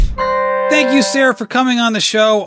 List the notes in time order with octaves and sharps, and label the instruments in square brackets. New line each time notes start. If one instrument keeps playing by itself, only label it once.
[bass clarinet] G3 [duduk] C5 [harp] C6 F#6 A#6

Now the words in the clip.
Thank you, Sarah, for coming on the show.